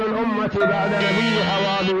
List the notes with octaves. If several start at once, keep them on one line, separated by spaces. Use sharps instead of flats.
B3
E3 A#4 E5 F6
B4 F#5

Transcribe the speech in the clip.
الأمة بعد نبيها وأبي